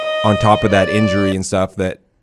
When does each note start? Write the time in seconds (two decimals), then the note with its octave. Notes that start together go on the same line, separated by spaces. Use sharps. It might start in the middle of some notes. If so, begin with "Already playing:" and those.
Already playing: D#5
0.69 D5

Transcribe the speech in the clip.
on top of that injury and stuff, that